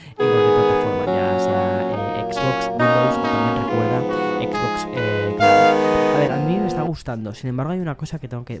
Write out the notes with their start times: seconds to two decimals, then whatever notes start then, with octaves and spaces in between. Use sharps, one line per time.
0.19 D#3 G#3 B3 G#4
1.06 A#2 F#3 C#4
1.49 F#4
1.92 A#2 F#3 A#3 D#4
2.35 C#4
2.79 B2 A#3 C#4 D#4
3.23 D#4
3.66 G#2 F3 B3 F4
4.09 F#4
4.53 G#2 F3 G#3 G#4
4.97 B4
5.39 D#3 G#3 B3 F5
5.83 D#5
6.27 A#2 F3 B3